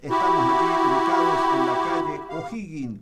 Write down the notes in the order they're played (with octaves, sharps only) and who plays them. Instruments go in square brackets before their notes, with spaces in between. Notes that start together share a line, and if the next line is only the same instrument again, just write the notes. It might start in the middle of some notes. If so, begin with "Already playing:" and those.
[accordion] E4 F#4 G4 [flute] B5
[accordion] F5